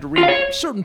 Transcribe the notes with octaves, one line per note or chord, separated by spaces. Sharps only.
F4
F5
C#5